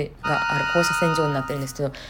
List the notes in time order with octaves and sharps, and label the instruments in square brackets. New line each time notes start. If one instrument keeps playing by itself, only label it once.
[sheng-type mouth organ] A#5 D#6 F6 F#6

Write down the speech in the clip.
がある放射線状になってるんですけど